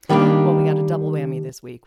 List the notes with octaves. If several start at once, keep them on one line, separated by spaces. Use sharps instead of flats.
D#3 G3 A#3 C#4 D4